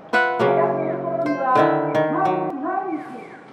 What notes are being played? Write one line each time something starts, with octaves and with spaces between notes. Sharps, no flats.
F4 B4 E5 F#5
C#3 F#3 A#3
C5
D3 D#3 E4
D#3
F#3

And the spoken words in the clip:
私のところには毎日毎日